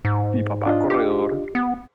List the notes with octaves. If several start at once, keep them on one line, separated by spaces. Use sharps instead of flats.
G#2
D4 F4 D#5
G4
B3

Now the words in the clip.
mi papá corredor,